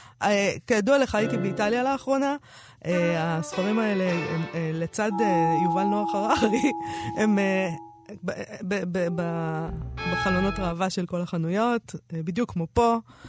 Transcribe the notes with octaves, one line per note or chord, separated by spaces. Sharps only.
C#3 E3 F3 C4 D4 E5
D4
F#4 B4
G3 F4 A4
E4 G#5 A#5
G4
C2 B2
F2 A4 G#5
F#1 E3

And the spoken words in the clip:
אה, כידוע לך, הייתי באיטליה לאחרונה. אה, הספרים האלה, הם, לצד יובל נוח הררי, הם... אה, ב- ב- ב- ב- בחלונות ראווה של כל החנויות, אה, בדיוק כמו פה,